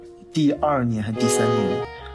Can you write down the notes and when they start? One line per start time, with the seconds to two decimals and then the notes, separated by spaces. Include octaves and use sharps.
1.16 B2 G#4 D#5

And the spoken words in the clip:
第二年还是第三年，